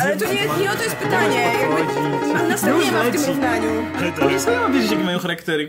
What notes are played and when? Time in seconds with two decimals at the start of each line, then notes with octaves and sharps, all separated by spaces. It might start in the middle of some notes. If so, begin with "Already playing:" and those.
0.24 B1
0.51 B2
0.77 B1
1.04 B2 G#4
1.12 A#4
1.21 G#4
1.29 F#3 A#4
1.37 G#4
1.46 A#4
1.54 B1 G#4
1.63 A#4
1.71 G#4
1.80 A#4
1.83 F#3 G#4
1.97 A#4
2.05 G#4
2.09 F#3 A#4
2.22 G#4
2.30 A#4
2.36 B2 F4 G#4
2.62 B1 D#4 F#4
2.89 B2
3.15 B1
3.42 F#2 D#4
3.51 F4
3.61 D#4
3.68 F#2
3.94 F#2
4.21 F#2 C#4 F4
4.47 F#2
4.74 F3
4.89 D#4